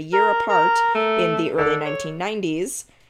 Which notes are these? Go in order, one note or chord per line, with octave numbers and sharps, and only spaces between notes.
A#4
A#4
A3
D3
C#5